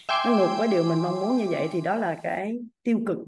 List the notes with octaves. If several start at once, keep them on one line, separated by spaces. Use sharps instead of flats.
E5 G5 G#5 C6 D6